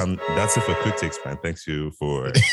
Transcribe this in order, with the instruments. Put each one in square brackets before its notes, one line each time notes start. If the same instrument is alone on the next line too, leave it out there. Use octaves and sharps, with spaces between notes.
[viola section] G#4 A#4 B4 C#5 E5 A#5